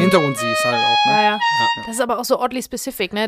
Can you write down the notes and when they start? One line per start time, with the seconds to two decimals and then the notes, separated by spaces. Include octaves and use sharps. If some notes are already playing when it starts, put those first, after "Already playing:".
Already playing: C#5
0.38 D#5
0.73 G#5
1.41 A#5